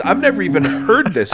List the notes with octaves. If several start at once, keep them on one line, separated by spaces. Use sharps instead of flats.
F#2
F#2
C#3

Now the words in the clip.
I've never even heard this.